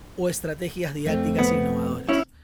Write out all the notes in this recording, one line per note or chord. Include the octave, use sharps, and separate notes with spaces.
F2 A3 C4
B3
C#4 E4 C#5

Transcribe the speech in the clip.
o estrategias didácticas innovadoras.